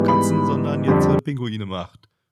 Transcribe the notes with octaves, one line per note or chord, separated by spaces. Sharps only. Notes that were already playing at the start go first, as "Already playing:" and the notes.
Already playing: G#2 E3 G3 B3
B5
F2 D3 G3